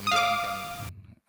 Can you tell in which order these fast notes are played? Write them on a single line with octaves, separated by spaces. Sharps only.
D#6 F5 D6